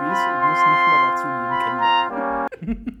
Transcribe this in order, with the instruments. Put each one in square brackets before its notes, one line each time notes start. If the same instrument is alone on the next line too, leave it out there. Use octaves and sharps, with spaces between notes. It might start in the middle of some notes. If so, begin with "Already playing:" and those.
Already playing: [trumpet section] C4 F4
B5
C6
B5
A#5
G3 A#3 C#4